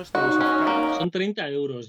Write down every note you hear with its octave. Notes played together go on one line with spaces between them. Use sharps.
D#4 F#4
C#4 D#4
A#3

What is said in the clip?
Este Wish of Cards. Son 30 euros.